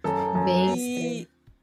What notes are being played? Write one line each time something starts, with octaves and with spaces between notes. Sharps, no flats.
F#2 A4
F#2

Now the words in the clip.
Bem e, estranho.